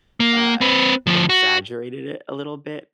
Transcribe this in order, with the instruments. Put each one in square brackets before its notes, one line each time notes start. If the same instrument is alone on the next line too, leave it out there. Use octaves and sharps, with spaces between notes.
[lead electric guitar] A#3
C4 B4
D2 F3
F#4